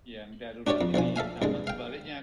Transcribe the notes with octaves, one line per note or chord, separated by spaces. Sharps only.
D4 F#4 G4 C#5 D5
F2
B1 D3 F3 G#5
A4 E5 F5 G#5
C2 D3 G#3
F5 G5